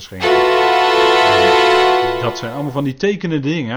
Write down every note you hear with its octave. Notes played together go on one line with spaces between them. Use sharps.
F4 F#4 A4 B4 E5 F#5